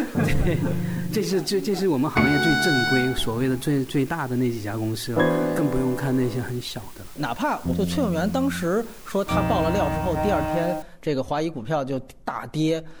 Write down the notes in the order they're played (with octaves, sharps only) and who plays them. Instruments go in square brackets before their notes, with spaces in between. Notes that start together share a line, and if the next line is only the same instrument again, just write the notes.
[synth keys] G2 B2 D3 D#3 F3
[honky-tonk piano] D2 C#7 [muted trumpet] F#5
[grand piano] E3 B3 D4 F#4 C5 G#6
[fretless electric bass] F2
[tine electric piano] B1 F2 D6 [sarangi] D#3
[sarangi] D#3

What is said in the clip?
对，这是这这是我们行业最正规、所谓的最最大的那几家公司了，更不用看那些很小的了。哪怕我就崔永元当时说他爆了料之后，第二天这个华谊股票就大跌，